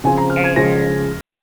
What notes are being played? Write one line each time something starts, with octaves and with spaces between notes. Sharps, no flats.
C#3 F3 C4 G#5
A#5
F6
G#6
C#3 F3 G#3 C#4 A#6